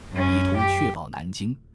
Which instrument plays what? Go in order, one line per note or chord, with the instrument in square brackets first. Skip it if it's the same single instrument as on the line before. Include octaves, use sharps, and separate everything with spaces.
[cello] F#2 C#4
G4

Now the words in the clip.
以图确保南京、